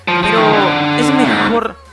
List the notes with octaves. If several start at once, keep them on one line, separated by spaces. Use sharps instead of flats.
F3
F3
D#3
D3
G#2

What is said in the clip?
pero es mejor